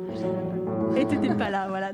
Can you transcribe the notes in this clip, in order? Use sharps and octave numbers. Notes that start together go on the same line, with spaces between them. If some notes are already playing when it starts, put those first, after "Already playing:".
Already playing: F#3
A2
F#3
F#3
F#3
A2
A2
B3
G#2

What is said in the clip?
J'étais même pas là. Et t'étais pas là, voilà.